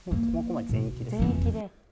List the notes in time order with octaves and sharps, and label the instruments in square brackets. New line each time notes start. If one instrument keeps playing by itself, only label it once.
[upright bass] E3 A#3
B2
F2 E3